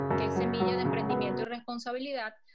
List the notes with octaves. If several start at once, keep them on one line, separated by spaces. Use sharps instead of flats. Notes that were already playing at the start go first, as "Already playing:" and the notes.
Already playing: F#2 C#3
F#2
F#3
F#3
C#3
B3